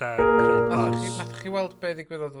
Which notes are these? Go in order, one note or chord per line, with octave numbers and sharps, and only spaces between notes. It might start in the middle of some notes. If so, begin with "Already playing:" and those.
A#3 G#4 A#4
A#2
A#3
A#2